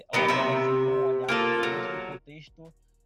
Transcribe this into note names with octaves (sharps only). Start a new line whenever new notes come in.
D#3 F#3 B3 G4
C3 E5
A#3 F4 A4
F#3